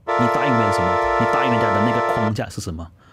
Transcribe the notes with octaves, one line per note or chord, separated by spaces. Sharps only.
F4 A4 A#4 D5 E5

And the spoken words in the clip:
你答应点什么？你答应人家的那个框架是什么？